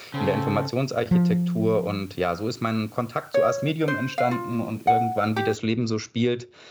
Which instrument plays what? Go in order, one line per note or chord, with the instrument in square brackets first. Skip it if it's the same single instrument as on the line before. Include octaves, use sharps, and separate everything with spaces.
[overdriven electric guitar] C#3 [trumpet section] C4 A4
[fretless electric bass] F3
[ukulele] C#5
C5
F5
F4
F#5
G4